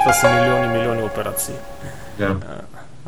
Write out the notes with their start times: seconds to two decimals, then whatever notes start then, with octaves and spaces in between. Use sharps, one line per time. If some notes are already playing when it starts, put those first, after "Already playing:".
Already playing: G5 G#5
0.09 F5
0.24 C#5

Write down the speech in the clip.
това са милиони милиони операции. Да. А,